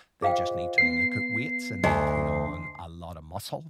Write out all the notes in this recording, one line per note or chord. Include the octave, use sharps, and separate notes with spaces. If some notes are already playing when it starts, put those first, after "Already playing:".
F4 G#4 C5 D#5 F5 G5
B3 B4 C7
D2 D#5 G#5 C6